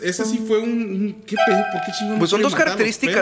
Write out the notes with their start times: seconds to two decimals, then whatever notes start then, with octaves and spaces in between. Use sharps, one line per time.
0.19 A3
1.36 E5 F#5 G5 G6 D#7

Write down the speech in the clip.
ese sí fue un, un- ¿Qué pedo? ¿Por qué chingón? Pues son dos características,